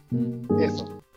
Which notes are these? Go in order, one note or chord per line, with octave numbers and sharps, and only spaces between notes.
B2 A#3
G2 D#3 A#3 G#4